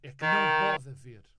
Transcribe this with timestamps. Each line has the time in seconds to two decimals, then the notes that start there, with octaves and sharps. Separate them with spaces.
0.22 D#3